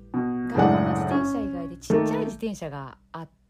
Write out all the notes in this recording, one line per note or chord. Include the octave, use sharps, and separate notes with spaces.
B2
F#1 A2 G#3 D4 F#5
C#4
D#3 A3 A#3